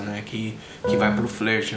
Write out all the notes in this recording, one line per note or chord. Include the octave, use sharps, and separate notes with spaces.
E2 B2 G#3 B4